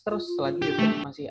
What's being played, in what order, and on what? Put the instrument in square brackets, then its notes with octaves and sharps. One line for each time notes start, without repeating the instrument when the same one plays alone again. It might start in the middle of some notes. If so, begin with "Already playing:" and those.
[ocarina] F4
F4
F4
[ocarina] D4 [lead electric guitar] G4
[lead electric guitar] A3